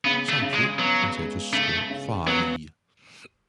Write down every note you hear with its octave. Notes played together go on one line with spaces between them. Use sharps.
C#3 B3
A3
C#3
G#3
F#3 B3
G#3
C#3 A3
C#3
F#3 B3